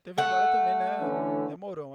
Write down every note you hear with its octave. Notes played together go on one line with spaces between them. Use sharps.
A3 F#5
D3 E3 C#4